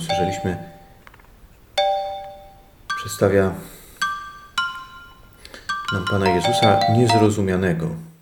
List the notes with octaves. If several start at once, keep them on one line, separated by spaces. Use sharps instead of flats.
D5 G5
D5 G5
D6 G6
D6 G6
C6 F6
D6 G6
C6 F6
C6 F6
F5 A#5
D5 G5
D5 G5
F5
F5 A#5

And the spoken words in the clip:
słyszeliśmy, przedstawia nam Pana Jezusa niezrozumianego.